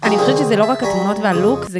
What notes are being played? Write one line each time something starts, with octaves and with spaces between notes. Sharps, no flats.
F#3 C#4 D#4 F4 G4 G#4
C#2 D3 D#3 C4 G#4
E5 A5
G3 C#5 G#5 A#5 B5
F2 C#3 D#6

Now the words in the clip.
אני חושבת שזה לא רק התמונות והלוק, זה